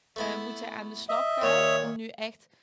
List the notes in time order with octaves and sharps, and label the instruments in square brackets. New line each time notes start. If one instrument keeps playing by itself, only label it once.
[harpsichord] A3 B3 E4
[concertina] D#5 E5
[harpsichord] A#2 D#3 [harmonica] C#5